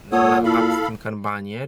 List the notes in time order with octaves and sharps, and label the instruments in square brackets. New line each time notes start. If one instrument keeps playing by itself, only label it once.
[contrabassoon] A#2 [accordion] A4 C#5 D#6 [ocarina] F#5
[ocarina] E4 [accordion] A4 F5 B5